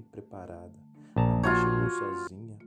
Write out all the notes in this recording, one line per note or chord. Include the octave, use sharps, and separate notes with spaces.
A#1 A5 A#5
F4 F#4 C#5